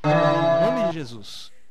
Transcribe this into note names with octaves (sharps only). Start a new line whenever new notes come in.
D3
E3